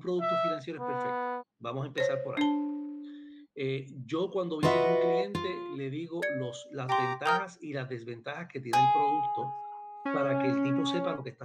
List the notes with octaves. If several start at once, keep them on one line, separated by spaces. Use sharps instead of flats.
E5
B3
C5 C#5
D4 A5
F4 F#4 B4 D#5 E5 F#5
F4
D5 G#6 C#7
G4 G5 A#5 C6 D6
A#4 G5 A#5 D#6 F6 G6
G#4
C#4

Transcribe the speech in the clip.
producto financiero es perfecto. Vamos a empezar por ahí. Eh, yo cuando visito un cliente le digo los, las ventajas y las desventajas que tiene el producto para que el tipo sepa lo que está